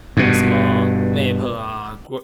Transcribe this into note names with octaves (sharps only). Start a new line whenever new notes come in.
G2 B2